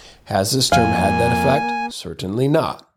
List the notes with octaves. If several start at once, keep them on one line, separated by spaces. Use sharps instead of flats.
F2 A#3 F5 G#5